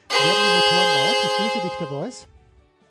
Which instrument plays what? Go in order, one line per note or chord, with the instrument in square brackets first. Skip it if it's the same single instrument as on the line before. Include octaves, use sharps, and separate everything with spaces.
[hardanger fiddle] G#4 C5